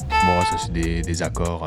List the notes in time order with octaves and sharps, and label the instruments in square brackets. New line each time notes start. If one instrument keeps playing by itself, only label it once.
[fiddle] A4